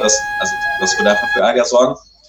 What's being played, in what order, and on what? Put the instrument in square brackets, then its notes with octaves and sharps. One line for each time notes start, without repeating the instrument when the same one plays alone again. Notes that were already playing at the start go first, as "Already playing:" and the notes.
[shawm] G#5